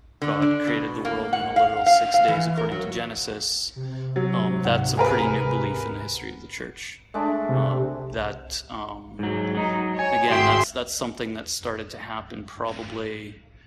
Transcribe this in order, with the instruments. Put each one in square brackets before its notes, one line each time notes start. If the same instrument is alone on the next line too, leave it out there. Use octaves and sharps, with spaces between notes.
[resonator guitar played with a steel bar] D3
D4
B2
A#3
F#5
F5
F5
F5
E3
A#4
F#3
[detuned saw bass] C3
[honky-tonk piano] F#3
[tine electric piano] D2 G#2 F#5
[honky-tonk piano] G#4 A#4 B4
[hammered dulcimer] G#3 D4 [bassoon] A3
[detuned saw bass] C3
[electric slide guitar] G#2 F#3
F#3 D#4
[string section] C#5 [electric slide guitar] G#5
[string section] G#1 E5 C6 [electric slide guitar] F#4 G#4 G5